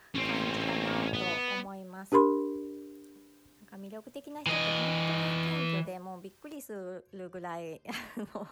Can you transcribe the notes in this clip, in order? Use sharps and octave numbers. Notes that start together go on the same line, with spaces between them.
A1 C4 C#4
B3
D4 G4 A#4 B5 C6
E3 D#5